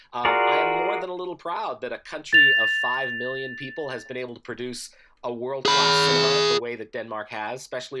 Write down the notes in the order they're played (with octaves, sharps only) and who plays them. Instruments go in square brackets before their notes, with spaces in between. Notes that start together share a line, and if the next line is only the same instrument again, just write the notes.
[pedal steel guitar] F4 F#4 G#4 A#4 D5
[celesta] A6 F7
[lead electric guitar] G#4 B5